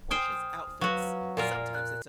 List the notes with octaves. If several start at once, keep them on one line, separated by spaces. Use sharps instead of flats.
C5 G5 G#5 D#6 F6
F#3 F#4 B4 F5
A#2 F4 A#4 D5 F6
F#6